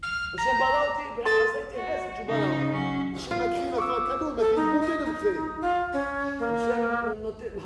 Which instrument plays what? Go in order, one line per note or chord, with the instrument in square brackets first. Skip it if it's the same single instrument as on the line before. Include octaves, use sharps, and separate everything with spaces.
[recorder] F6
[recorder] A#5 [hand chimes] A#6
[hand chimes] A4 A5 C6 [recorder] A6
[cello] F#4
C#3 D#4
F#3 C#4
[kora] F4
[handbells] C#6 D6 E6
[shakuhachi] A4
D#4
D#5
D#4
F4
C#4
A#3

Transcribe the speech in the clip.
השם ברא אותי, ועשיתי חסד שהוא ברא אותי. Hachem m'a créé, m'a fait un cadeau, il m'a fait une bonté de me créer.